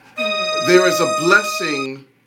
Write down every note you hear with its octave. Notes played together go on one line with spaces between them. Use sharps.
D#5 D#6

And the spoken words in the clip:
hmm. there is a blessing